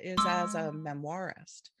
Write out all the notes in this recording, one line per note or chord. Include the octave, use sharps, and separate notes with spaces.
G#3 C6 D6 E6